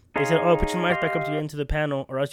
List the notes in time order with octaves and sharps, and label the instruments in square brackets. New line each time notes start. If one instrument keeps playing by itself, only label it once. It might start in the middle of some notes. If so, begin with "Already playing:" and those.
[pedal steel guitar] D#4 G#4 C#5 F5 C6
G4 D#5 F5 C6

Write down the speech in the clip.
they said oh put your mask back up to get into the panel or else